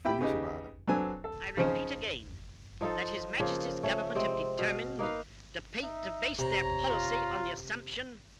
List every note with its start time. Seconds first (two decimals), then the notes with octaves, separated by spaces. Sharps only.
0.05 E4 G4 G5 B5
0.21 C#3 B3 D#4 G4
0.87 F#3 B3 C4 D4 A4 G#5
1.24 A4
1.57 C#3 F3 C#4 D#4 C5
2.81 F3 D#4 F4 A4
3.40 C#3 F3 A#3
3.83 A3 C#4
4.15 C3 G#3 C4
4.59 B2 F5
4.99 A#3 D#4 B4 F5
5.83 D#4 E5
6.39 C3 C#5 A#5
6.90 F4